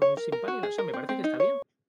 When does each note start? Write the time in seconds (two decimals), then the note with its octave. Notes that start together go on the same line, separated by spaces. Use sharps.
0.02 C#5
0.17 A#4
0.32 A#4
0.48 F#4
0.63 G#4
0.78 A#4
0.94 C4
1.09 C4
1.24 D#4
1.40 C#5